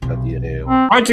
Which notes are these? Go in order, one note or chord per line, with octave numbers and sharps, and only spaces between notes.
B1 C3
C4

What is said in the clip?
Da dire oh, Oggi